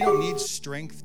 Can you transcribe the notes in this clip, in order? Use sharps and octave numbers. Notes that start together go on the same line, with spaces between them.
F#5
G#4
G4